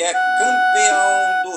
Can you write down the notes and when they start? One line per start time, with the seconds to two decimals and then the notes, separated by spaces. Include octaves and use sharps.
0.14 F#5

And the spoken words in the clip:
é campeão do